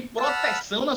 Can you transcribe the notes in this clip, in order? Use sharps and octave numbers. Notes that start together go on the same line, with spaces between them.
F#5 A5 B5 E6 F6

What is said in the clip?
proteção na